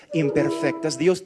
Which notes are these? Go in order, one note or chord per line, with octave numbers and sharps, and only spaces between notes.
D5
B4
G#4
A#4
E4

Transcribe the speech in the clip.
imperfectas, Dios